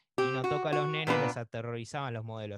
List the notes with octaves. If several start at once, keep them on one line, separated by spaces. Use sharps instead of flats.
C4 G4
F#4
F#4
A#2 B3 D4 B4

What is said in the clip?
Y no toca a los nenes, les aterrorizaban los modelos.